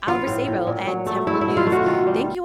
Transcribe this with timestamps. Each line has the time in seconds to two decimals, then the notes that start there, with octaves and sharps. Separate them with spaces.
0.07 B3 F4
0.27 A2
0.48 A2
0.67 A#2
0.87 F#3
1.07 A3
1.27 A3 E4
1.41 E4
1.48 B2
1.57 F4
1.67 A3
1.72 F#4
1.86 D#3 F4
2.07 G3